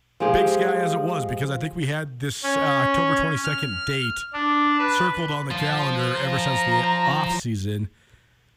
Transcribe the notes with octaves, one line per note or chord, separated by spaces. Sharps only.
F3 G#3 G4 G#4
C#4
F6
D4
B4
F3 F4
A#5